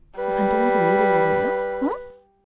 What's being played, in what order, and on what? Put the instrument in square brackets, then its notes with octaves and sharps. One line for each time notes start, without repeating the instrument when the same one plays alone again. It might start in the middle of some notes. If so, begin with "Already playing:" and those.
[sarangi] G3 [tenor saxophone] B4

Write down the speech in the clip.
이 간단한 게 왜 이리 오래 걸려? 어?